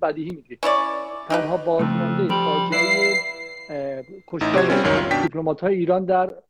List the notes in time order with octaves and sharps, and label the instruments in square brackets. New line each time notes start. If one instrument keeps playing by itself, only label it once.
[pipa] C#4 E4 C#5 D5
D#4 G4 B4
[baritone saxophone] F2 [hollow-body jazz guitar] C#3 F3 A3
[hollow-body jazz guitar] F3 [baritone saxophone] G3
[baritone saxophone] E4 [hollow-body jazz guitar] B4 D5 F5 [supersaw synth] C7
[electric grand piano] A1 D#4 E4
C3 F#4 G4 C5 G#6
G3 C4 C#4 F4
G1 C#2 F#2 D#3 C#5
F4
B2 D4 G5 B6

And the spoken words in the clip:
بدیهی میگی. تنها بازمانده فاجعه کشتن دیپلمات های ایران در